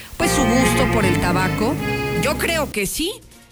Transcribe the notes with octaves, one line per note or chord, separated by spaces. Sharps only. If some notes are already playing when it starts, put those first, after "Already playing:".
B1 A#2 F3 G4
G#4
G#1 F#2 D3 A4
A4
C#2 B2 G#4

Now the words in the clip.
pues su gusto por el tabaco? Yo creo que sí,